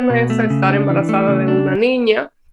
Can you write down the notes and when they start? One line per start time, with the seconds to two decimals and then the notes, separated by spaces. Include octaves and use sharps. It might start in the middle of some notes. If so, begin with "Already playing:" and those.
Already playing: B3
0.10 B2
0.30 A3
0.50 C#3
0.69 D4
0.89 E3
1.09 A3
1.28 C#3
1.48 D4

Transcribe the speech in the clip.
meses, estar embarazada de una niña,